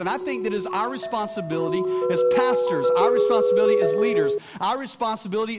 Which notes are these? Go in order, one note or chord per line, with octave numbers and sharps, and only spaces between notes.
F#4
F#4
F#4
F#4
C#6
E5
E5
E5
E5
F#4
F#4
F#4
B4
B4
G#5
B4
B5
B4
G#4
G#4
B4
B4
G#4
E5
G#4
G#4